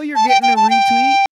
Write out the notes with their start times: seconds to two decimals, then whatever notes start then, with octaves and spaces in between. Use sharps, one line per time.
0.15 A5
0.29 G5
0.42 G5
0.56 A5
0.70 G5